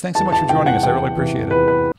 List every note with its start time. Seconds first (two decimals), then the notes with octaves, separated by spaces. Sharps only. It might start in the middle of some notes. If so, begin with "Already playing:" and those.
0.15 E2 A5
0.32 A5
0.49 C3 E3 G5
0.66 F#5
0.83 E2 G5
1.17 C3 E3
1.51 E2 B4
1.68 B4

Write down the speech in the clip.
Thanks so much for joining us. I really appreciate it.